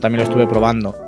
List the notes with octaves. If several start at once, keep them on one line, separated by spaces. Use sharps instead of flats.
A#2 A3 A4 C5